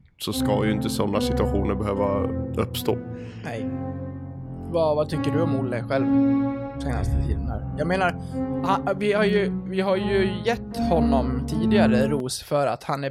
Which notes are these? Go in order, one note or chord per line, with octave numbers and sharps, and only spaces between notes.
D2 C3 C4
C#2 C3 B3
F1 E2 B2 C4
A#1 A2 B3
F#1 F#2 C#3 C4
F1 F2 C3
A#1 G#2 C#4
B1 A#2 C#4
C#2 C#3
G1 F2 C3
D2 C#3 C4
C2 B2 F#3
C2 A#2 G#3
C#2 C#3 A#3
B1 A2 A3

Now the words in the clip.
så ska ju inte sådana situationer behöva uppstå. Nej. Vad, vad tycker du om Olle själv? Senaste tiden här. Jag menar, han, vi, har ju, vi har ju gett honom tidigare ros för att han är